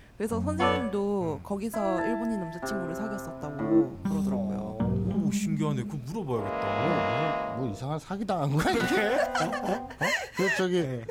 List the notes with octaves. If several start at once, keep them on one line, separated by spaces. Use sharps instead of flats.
F#2
B3 F#4 A4 C#5 D5
E4
A5
C3
A2
G3
B1 G#2 F#3 A#3
G3 G#3
C#3 E3 F#3 G#3 A#3
B3 C4